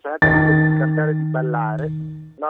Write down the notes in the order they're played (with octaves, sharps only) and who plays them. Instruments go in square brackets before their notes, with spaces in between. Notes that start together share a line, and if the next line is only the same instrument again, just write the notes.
[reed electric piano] D#3 [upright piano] A6